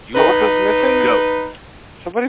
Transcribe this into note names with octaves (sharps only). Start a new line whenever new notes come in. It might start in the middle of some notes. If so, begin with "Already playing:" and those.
D#4 B4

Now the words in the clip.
your Hope house is missing? of ghosts. Somebody